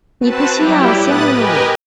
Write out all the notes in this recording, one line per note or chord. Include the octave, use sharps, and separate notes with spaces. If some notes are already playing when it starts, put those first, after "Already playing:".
C4 F#4 B4 A5
F#3 G3 E4 G4
A2 B3 B4 D#6 F#6 A6
G4 A#4 B4 D#5 G#5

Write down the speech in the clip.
你不需要先喂了我。